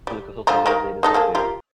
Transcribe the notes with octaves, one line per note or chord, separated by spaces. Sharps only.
G3
D3 F3 A#5
D#3 A#4 F5
G#3 D#4 A4
A#3 G#4 A4
F4 G4 A#4